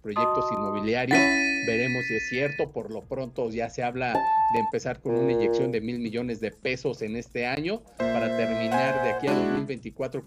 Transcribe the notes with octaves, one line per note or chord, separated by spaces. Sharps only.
F#4 D#5 A5 C6 D#6
C#4 E4 F#5 A6 B6 D#7
A5
A#2
A#2 C5 E5
C5 F#5 G#5
G#3 D4 E4 F#4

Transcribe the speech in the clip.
proyectos inmobiliarios. Veremos si es cierto. Por lo pronto ya se habla de empezar con una inyección de mil millones de pesos en este año para terminar de aquí a 2024